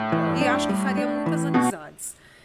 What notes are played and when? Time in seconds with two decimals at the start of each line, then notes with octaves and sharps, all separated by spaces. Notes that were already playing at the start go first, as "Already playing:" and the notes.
Already playing: A2
0.12 E3
0.41 D4
0.69 G3
0.97 D4
1.26 E3
1.54 B2 F#4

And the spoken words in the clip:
Ah, e acho que faria muitas amizades.